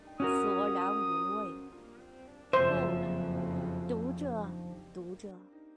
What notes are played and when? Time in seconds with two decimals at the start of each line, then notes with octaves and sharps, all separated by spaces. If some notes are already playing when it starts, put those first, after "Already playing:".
0.20 C#4 F#4 A#4 D#6
2.53 F#1 F2 C#3 F3 C5 E5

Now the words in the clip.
索然无味；后来读着读着，